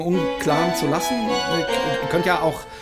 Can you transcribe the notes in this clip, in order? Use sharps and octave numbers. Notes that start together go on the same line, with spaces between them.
C#4 B4
B3 E4 B4 F#5 A5
E4 G#5
B4 C#5 F#5 F#6
A#3 C4 A#4 C5 A#5 G6
A4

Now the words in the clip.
Unklaren zu lassen. Äh, könnte ja auch,